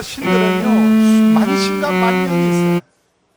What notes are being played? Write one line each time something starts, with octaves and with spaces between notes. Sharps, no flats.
F#3
A3
G3
F#3
F3